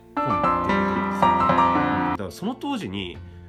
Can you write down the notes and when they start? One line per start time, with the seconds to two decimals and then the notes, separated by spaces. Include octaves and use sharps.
0.17 D4 E6
0.30 D6
0.44 F2 C6 E6
0.69 G3
0.96 G3
1.22 F2 A#5 D6
1.40 C6 E6
1.49 F2
1.58 A#5 D6
1.75 D3